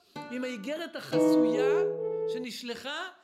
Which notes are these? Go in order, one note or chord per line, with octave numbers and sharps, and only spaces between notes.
D4
E3 D#4 C#6
G#4
A4